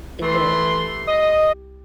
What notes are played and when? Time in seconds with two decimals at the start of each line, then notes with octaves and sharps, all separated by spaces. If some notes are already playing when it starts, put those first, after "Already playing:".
0.21 E3 A3 C6
1.07 D#5